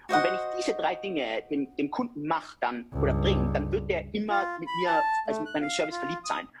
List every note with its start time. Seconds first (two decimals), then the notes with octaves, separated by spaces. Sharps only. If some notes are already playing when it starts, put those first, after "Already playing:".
0.09 F#4 C5 D#5 F#5
2.93 C#2 G2
4.30 F4
4.67 B5
4.86 A5
5.28 A3
5.45 F#6
5.61 F5
5.91 F4
6.24 D#6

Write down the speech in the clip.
Und wenn ich diese drei Dinge dem, dem Kunden mache dann oder bringe, dann wird der immer mit mir, also mit meinem Service verliebt sein.